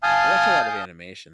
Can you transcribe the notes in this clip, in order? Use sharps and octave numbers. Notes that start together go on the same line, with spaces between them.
F5 G#5 A5 D#6 F6 G6